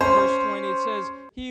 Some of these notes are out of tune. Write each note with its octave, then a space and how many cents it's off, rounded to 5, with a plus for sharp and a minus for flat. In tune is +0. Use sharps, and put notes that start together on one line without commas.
C#4 +5 C5 +0